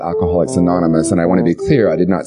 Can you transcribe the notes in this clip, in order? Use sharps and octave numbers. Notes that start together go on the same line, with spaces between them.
A4
C3
E4
A#2
G4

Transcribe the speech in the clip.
Alcoholics Anonymous. And I want to be clear, I did not